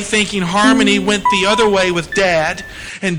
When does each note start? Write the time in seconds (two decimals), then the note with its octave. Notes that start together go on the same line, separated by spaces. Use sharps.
0.64 C4
1.25 B5
2.12 A6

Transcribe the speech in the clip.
thinking Harmony went the other way with dad, and